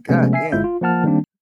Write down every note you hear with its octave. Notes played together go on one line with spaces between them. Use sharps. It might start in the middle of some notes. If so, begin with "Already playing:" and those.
C3 F3 G#3 A3 B3 C#4
E5 G#5 C7
G1 G#3 E4 F4 E5 G6
F4
F3 A#3 F#5 A5 F6
D#3 G3 A#3 C4 D4